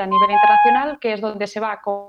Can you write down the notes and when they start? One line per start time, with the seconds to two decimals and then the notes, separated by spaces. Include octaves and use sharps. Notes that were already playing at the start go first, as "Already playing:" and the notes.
0.12 C6
0.32 G#5